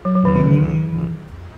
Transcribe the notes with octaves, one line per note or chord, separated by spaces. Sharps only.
F#3
F#3
D#3
D#3